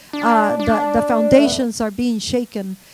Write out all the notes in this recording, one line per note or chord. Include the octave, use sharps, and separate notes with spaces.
D4
D4
A3
B3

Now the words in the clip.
the, the Foundations are being shaken